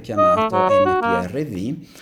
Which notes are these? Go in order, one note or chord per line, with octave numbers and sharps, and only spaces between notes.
D#5
A3
F#3
C#5
F#4
A#3